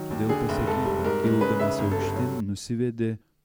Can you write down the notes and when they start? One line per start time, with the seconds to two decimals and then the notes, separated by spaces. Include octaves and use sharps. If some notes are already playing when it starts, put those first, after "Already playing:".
Already playing: D#3 F#3
0.11 D#2
0.29 D3 G#4
0.49 F1
0.66 G#2 A4
0.86 G3
1.04 G#2 A#4
1.23 G#2
1.41 C#3 B4
1.59 C#3 E5
1.78 G1
1.91 A4
1.98 G2
2.03 A4
2.16 F#3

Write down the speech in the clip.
Todėl pasakyta, kildamas aukštin nusivedė